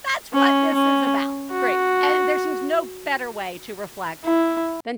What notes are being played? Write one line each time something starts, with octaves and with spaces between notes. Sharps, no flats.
C#4
C#4
F#4
E4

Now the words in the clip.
That's what this is about. Great. And there seems no better way to reflect than